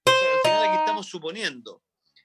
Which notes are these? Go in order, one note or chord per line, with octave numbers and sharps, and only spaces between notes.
C5
D#4